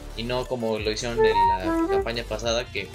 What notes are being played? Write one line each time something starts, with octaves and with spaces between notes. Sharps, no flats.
A4
A#5
E4
G4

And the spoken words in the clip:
y no como lo hicieron en la campaña pasada, que